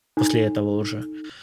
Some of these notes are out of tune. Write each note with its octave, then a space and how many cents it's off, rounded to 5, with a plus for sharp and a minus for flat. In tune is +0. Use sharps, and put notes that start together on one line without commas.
D#4 -5 A4 +0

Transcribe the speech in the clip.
после этого уже.